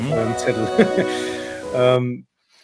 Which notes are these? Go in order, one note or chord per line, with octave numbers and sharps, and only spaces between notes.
E5
F#3 B3 F#4 D#5
D#5
D#5
C#5
D#4
C#5
C#3 E3 G#3 B4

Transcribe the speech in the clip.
auf eurem Zettel. ähm,